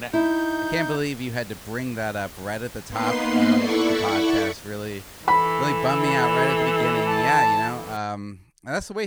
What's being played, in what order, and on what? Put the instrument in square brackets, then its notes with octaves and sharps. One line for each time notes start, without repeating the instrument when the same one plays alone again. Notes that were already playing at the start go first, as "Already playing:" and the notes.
[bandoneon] D#4 G6 [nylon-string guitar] E4
[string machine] A#3 B3 D#4 B4 C6 C7
E4 A4 D5 F#5 B5 C#6
[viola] E3 A4 [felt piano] B5
[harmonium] A5